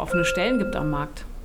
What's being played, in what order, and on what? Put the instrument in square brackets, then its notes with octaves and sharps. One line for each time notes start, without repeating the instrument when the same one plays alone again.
[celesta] C5 F6 E7